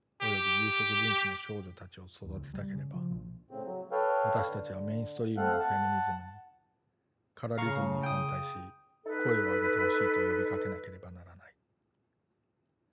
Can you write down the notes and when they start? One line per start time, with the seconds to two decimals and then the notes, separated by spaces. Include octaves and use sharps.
0.22 G4
2.25 D#2
2.37 C#2
2.54 G3
2.75 C#3
2.94 F3
3.10 A#1
3.51 A2 C#3 C4
3.65 F#3
3.92 A4 B4 C#5 F5 G5
4.44 D3
5.37 A3 C4 A4 F5 F#5 F#6
5.60 F#5 A5
7.58 C#3 F5 A#5 C#6
7.78 A2
8.03 G5 D#6
9.06 D#4 A4 B4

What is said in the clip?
及び有色人種の少女たちを育てたければ、私たちはメインストリームのフェミニズムに、カラリズムに反対し、声を上げてほしいと呼びかけなければならない。